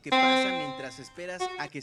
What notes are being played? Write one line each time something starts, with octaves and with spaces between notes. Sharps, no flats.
C4
F#4